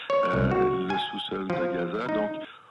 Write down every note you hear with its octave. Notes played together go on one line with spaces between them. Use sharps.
C#5
C2
F#4
G#5
F3
D#4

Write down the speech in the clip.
euh, le sous-sol de Gaza. Donc